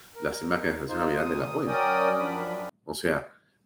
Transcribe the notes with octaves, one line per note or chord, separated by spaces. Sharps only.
A#4
D#4 F4 C5
D2 D#6
F#3 C#4 A#4 D5 G5 D#6
F#2 F3 D4 B5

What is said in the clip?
las imágenes de la señora Miranda de la Puente. O sea,